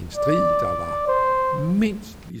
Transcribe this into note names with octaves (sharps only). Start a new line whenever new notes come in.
D5
C5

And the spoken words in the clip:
en strid, der var mindst lige